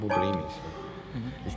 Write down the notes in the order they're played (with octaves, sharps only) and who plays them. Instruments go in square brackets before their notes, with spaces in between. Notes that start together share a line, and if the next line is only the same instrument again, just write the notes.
[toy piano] D#4 C#5 G#5 A5 D6 D#6